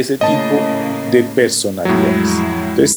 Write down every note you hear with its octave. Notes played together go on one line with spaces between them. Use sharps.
A2 C#3 A#3 D#5 A5
F2 A2 F#3 G#3 E4